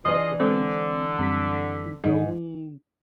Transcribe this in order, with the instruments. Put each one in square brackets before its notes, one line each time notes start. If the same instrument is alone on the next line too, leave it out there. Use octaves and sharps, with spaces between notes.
[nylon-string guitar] E3 D4 [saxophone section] F4 G#4 D#5
[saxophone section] D3 [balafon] G#3 A4 [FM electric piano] C4
[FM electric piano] F#2 G3 B6 [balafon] C4
[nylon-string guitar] G#2 [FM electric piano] D#3 D#4 G#4 [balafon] D#5